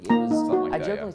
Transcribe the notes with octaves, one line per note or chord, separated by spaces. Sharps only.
A#3 A#5
D#4
F#4